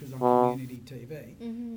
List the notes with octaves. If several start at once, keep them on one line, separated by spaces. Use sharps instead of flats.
B2